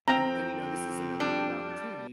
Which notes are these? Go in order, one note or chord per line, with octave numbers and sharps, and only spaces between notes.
F2 C4 G5 A#5
G3 D4